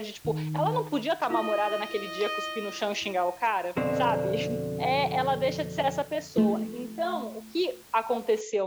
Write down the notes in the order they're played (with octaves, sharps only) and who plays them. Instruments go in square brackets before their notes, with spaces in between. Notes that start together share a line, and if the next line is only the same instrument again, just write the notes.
[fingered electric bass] D#3
[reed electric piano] E4 F4 [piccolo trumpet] D#5
[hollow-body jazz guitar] F2 B2 D3 C4
[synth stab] F3 A3